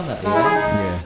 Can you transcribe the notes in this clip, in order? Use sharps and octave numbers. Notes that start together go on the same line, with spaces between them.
G#3
E4
G#4
D#4